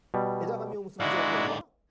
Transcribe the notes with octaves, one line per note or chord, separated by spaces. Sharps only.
B2 G3
G#2 D3 G#3 D#4 E4 F#4 D5 F5